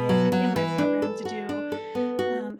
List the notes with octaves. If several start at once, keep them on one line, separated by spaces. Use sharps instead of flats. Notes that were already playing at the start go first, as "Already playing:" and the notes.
Already playing: B2
F#3
F#3
E3
D4
A4
F#4
D4
A4
B3
F#4